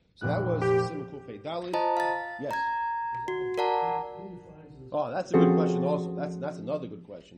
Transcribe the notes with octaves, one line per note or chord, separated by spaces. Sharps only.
F1 A#2 F#6
G4 G5
F4 C5 D#5 A5 A#5
F5 A6
A#5 G#6
F#4
A#4 D5 F#5 A5 A#5
F3 C4 C#4 F#4 G#4 A4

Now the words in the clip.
So that was Simon Kufei Dalid. Yes. Who, who defines this? Oh, that's a good question also. That's, that's another good question.